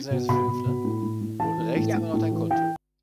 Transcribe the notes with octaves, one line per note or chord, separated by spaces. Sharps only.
B2
B2 B5
B2
B2
A2
A2
A2
E3 A5
E3
A2
A2
A2
E3
E3 G5